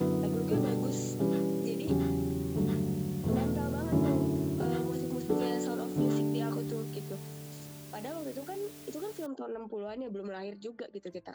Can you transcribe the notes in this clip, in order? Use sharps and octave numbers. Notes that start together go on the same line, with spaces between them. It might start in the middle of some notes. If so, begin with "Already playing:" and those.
Already playing: F#2 D3 F#3 B3 E4
B2 G3 D4 A4
E3 G3 C#4 G4 B4
E2 C#3 F#3 C#4 G4
G2 D3 F#3 A3
E2 B2 A3
F#2 D3 A3 C#4 E4
E3 B3 F#4 B4
F#3 B3 D4 F#4 A4
D3 A3 D4 G4